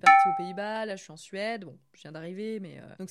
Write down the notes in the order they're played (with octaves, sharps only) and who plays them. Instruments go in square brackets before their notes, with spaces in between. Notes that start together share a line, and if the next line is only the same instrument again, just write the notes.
[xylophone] G5 E6 A6 C#7